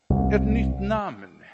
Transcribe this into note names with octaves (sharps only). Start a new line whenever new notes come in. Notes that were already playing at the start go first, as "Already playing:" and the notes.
C2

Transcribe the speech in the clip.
ett nytt namn,